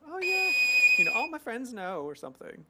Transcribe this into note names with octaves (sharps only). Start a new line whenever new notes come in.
D#7